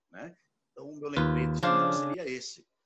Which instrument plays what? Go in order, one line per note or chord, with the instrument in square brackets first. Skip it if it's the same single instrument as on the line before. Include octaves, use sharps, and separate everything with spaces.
[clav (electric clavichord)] D#2 F4 B4
[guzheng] C#3 D4 [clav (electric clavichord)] F3 C5 F5